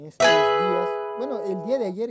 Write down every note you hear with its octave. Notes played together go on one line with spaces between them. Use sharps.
G#4 B4 E5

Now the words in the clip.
estos días, bueno, el día de ayer